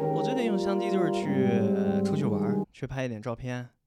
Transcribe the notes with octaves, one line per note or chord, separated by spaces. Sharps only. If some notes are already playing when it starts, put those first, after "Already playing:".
Already playing: D#3 G#3 C#4 G4 A#4
G3 A#3 F4 A#4
G#2 G3 C4
G2 D#3 G#3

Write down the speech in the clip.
我最近用相机就是去出去玩儿，去拍一点照片。